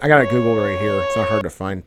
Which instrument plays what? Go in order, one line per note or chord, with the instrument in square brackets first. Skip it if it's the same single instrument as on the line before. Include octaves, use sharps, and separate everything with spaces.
[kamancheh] C#5